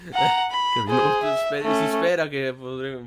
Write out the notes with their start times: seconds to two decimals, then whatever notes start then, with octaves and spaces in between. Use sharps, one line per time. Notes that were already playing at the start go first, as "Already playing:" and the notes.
0.14 F#5 A#5
0.51 B5
0.89 G#4 C5
1.23 E5
1.62 A3 C#4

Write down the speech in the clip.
eh, si spera che